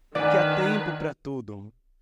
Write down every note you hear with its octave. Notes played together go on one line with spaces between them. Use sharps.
D#3 D4 B4 D5 F#5 G#5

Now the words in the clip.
que há tempo para tudo.